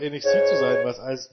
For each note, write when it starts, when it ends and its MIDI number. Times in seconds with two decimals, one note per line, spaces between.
0.24 0.83 44
0.24 0.83 73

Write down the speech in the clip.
NXT zu sein, was als